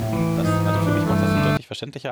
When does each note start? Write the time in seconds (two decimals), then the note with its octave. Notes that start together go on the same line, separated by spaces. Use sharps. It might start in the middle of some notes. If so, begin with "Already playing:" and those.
Already playing: A2
0.13 E3
0.44 G#2 D#4
0.64 D#4
0.75 E3
0.85 D4
1.05 G2 A3
1.37 D3